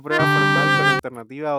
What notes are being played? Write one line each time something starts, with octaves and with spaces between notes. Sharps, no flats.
F4
D3 G4
G3
C4
D3